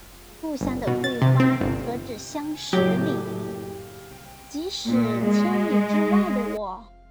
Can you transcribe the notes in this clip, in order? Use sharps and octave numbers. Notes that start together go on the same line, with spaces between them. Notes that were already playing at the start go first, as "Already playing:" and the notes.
G1
B2
A6
C3
C4
G1
F#1 A2 F#3 G4
A#2
G#3